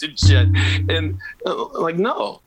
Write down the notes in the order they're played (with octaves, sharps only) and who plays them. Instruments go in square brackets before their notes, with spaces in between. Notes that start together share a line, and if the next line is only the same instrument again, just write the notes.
[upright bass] F#2 D#4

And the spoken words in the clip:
and shit. And uh, like, no.